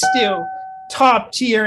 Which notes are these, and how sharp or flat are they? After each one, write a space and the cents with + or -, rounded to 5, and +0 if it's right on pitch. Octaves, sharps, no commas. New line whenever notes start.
F#5 +45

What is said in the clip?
still top tier